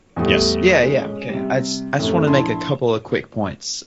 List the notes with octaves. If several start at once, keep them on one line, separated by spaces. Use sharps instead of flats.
E2 A2 G3
G#3 C#4
C3 G3
F#2 A2 C3
A#1 E4 A5 C6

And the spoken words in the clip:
Yes. Yeah, yeah, okay. I just, I just want to make a couple of quick points.